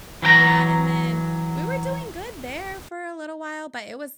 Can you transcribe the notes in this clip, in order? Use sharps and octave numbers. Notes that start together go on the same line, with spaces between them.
E3 F#3 G5 A#5